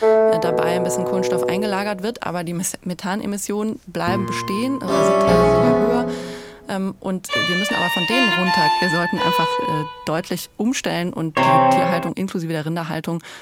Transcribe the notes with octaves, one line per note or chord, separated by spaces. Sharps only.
A3
B2
A#2 C6
G3 C#4 D4 E5
B1 F3 G#3
B3
D5
A#5
F4
A5
B4
C3 E3 C4 C5 C#5